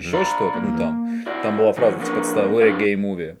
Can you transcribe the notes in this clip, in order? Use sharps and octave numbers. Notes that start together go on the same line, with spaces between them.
D5 F5 A#5 B5
A#3
E4 F#4 D5
E3 F#3 B3 D#4 F#4
F3 A#3 B3 C#4 D4 A#4
G3 A3 C#4 D4 B4 F5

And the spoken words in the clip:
еще что-то. Ну, там, там была фраза, типа, это very gay movie.